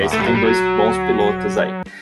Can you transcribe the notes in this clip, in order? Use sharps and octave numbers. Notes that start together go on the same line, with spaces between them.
A3
G3
F#3
G3
F#3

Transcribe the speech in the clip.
aí vai. você tem dois bons pilotos aí.